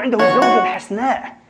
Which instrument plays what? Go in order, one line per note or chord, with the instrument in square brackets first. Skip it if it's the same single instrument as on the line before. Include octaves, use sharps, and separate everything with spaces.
[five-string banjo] F#4 [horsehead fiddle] C#5
[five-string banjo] F#4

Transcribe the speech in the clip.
عنده الزوجة الحسناء